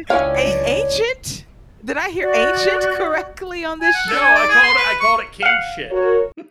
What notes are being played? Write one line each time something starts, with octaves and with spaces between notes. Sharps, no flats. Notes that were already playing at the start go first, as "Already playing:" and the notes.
C#2 D4 E4 C#5 F5 G5 G#5
F#4 D5
G#5
F#5
A4
G#5
D5
G#4
C6
B4
C#6
F5 F#5
F#4 A#4 C#5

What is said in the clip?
A- ancient? Did I hear ancient correctly on this show? No, I called it I called it king shit.